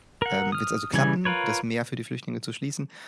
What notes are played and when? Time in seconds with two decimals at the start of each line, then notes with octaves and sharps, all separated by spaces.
0.22 A#4 F#5
0.52 D#6 F6
0.93 C#3 E3 G3 G#5
1.25 F4 A#4 B4 C#5